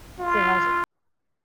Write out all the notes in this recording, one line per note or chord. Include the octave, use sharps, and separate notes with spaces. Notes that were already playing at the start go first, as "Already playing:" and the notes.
F4